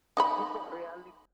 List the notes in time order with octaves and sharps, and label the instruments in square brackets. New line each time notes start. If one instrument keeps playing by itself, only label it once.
[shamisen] D#4 D#5 B5